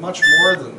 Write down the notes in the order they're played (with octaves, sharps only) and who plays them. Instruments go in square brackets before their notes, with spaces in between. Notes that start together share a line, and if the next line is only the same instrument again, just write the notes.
[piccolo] A6